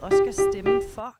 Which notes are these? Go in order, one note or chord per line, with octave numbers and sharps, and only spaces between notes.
G4
G4
G4